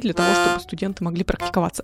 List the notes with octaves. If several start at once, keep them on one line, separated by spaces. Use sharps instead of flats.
F3 F4
F3 F4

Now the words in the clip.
для того, чтобы студенты могли практиковаться.